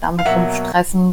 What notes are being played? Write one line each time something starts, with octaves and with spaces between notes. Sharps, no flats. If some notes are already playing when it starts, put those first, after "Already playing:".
F5
B2 F#3 A#3 E5 F#5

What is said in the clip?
damit rumstressen.